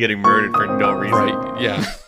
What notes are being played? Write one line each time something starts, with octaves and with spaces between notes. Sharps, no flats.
A#2 C#6
D#6
C4
D#6
C4 C6
C4